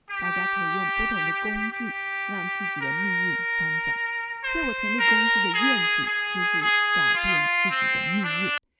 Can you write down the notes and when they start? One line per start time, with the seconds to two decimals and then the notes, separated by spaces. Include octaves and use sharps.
0.11 G4
1.73 G4
2.82 A#4
4.44 C5
4.99 A#4
5.53 G#4
6.06 G#4
6.61 G#4
7.15 F4
7.70 C4
8.23 D4